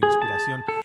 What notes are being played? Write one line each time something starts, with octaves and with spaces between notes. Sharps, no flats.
G#4
A5
A4